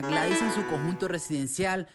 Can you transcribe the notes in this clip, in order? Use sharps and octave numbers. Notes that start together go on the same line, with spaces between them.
C#3
D4
A3
E4
B2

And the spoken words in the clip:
Gladys en su conjunto residencial.